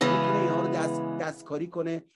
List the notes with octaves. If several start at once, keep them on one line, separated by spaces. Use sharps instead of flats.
C#3 E3 G#3 B3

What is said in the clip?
می‌تونه اینها رو دست، دستکاری کنه